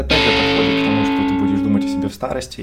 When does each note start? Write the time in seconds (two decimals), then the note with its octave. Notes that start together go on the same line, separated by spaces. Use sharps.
0.11 C#4 A4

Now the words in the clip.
опять же подходит к тому, что ты будешь думать о себе в старости,